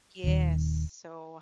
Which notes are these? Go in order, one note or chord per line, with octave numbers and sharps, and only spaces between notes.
D#1 D#2